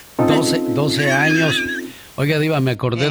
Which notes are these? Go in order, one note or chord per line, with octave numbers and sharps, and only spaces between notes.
C4 C#4 D#4 F4 A4